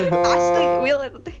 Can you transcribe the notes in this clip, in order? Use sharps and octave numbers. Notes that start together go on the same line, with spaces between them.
F3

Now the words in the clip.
asli Will itu teh.